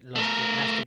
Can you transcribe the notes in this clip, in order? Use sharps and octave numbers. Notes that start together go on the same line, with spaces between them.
A3 A#4